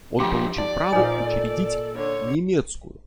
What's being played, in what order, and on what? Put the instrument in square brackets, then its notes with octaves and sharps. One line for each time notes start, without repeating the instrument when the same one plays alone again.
[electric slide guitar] D3 F3 A3 [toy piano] F4 C6 [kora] G4
[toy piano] D#4 [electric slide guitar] D5
[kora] A#2 D#4 [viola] F3 [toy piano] B4 G#5
[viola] A4
D3 C#5